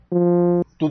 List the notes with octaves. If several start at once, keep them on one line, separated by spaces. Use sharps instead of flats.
F3